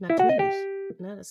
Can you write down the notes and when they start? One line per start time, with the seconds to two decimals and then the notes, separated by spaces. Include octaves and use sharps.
0.10 E4
0.19 F#4
0.29 D#5
0.39 G4